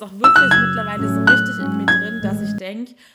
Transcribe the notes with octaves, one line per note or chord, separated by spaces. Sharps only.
E6
F#1 F#2 C#3 F#3 F#6
G#6
A1 A2 F#3 A3 C#4
F#6
G#2 F#3 C#4
G#6
A1 A2 G#3